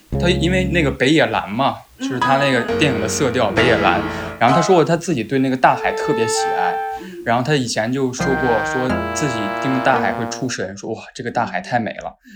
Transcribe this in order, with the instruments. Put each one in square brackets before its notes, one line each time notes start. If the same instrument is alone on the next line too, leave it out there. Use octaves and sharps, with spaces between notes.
[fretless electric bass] C#2 C#3
[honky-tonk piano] B5 D#6 G#6
F#1 A#3
F1 A#1 E3 G#4 B6 F7
D#5 E5 F#5 G#5 C6 E6
[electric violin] A4
[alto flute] G5
[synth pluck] C2 F3 C7 [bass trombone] D#3 [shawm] G5
[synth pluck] F2 G#3 F6 [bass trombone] A#2 [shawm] E4
[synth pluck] A#3 B3